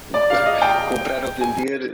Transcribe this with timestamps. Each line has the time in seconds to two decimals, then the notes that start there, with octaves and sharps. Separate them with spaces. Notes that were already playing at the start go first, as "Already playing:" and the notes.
0.14 D5
0.30 F5
0.46 D#5
0.62 G5
1.41 G#5